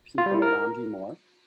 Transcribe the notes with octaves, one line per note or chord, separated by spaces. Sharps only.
F4
G3
E4
A#4